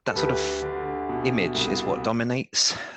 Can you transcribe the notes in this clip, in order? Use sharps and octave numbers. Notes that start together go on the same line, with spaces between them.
A4
D2 G4 B4
D3
B2
C2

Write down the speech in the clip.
that sort of image is what dominates